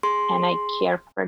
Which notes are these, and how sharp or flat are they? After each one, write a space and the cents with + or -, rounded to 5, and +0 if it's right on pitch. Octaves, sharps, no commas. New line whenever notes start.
G#4 +0 C6 +0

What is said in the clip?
and I care for